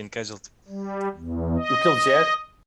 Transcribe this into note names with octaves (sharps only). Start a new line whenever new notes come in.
G3
E2
D#5